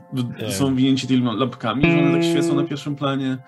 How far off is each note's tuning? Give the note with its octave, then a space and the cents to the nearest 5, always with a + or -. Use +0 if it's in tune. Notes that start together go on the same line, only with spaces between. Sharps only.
E3 +35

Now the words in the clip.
są winięci tymi lampkami, że one tak świecą na pierwszym planie.